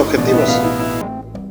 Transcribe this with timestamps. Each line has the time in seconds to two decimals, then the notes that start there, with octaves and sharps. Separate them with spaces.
0.18 B2 D5
0.28 D#5
0.33 B3 E5
0.48 B3 F5
0.64 E4
0.80 E4